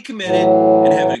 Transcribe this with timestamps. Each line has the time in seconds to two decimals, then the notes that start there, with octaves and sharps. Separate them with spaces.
0.22 A2 E3 F#3
0.96 A2 E3